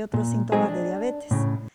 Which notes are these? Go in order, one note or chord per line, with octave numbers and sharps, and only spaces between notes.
A#2
F#3 G#3 A3 C4 D#4 G#4
D4
A2 C#3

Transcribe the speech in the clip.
otros síntomas de diabetes.